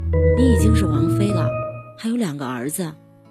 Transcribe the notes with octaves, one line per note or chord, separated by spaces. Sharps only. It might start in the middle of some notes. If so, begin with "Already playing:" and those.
Already playing: E2
D#3 B4
E2 A#4
A#2 D#4
A#2
E4
A#2
A#2 D#5
D#5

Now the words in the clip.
：“你已经是王妃了，还有两个儿子，